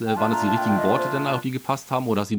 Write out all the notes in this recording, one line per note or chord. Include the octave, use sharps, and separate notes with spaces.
G5
A#2 A3 D4 F4 A5
A#5
A5
G5
G5
D#5
D5
C5